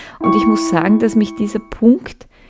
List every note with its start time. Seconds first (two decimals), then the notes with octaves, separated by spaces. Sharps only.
0.20 E4 G5 C#6